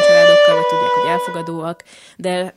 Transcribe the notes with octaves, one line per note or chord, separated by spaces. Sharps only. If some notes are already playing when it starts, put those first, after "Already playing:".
Already playing: D5
B4